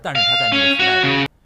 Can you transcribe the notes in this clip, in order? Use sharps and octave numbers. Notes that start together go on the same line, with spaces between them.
F5
C#4
F#4
C#3